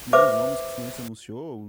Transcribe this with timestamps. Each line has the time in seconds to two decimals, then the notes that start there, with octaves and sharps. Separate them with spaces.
0.13 B4 C5 E5 D6